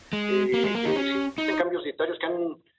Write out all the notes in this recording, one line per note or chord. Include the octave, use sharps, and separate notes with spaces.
G#3
A#3
G#3
A#3
D#4
C#4
D#4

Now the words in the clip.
Eh, existen cambios dietarios que han